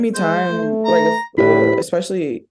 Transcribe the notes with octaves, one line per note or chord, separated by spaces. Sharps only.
G#3 C5
A3
A#5
A2 E4 G4 B5